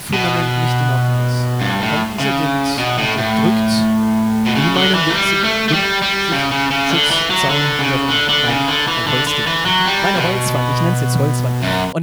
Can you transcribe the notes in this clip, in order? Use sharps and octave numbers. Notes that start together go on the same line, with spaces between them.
B2
G2
A2
C#3
B2
A2
A2
B2
C#3
D3
E3
A3
G3
A3
A3
G3
G3
C#3
C#3
C#3
D3
E3
F#3
D3
C#3
D3
D3
C#3
D3
E3
D3
D3
E3
F#3
G3
B2
F#2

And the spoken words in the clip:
Fundament nicht in Ordnung ist, dann kommt dieser Wind und er drückt wie meinen Windsichtschutzaun, wie auch immer, mein mein Holzding, meine Holzwand, ich nenne es jetzt Holzwand. Und